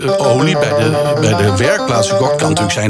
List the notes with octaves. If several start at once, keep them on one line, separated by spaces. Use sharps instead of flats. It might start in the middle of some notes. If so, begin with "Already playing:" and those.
G3
G3
D#3
D3
D3
D#3
D3
D3
D#3
F3
C4
D4
C4
G3
G3
D3
D#3
F3